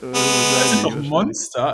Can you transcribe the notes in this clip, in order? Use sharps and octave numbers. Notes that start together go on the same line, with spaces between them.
G#3 B3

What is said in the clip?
wahrscheinlich. Das sind doch Monster.